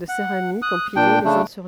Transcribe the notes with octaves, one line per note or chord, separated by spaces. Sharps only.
F#5
D#6 F#6
A#2 D4 G5
C#3 A3 D4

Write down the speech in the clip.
céramique empilés les uns sur